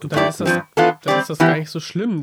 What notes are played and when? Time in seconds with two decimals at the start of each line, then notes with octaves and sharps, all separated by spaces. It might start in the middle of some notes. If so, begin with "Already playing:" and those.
0.14 A3 E4 G4 D5
0.46 G2 F3 C4
0.77 E3 B3 D4 F4 A4
1.08 G3 C4 G4 D5
1.40 E3 B3 E4 G4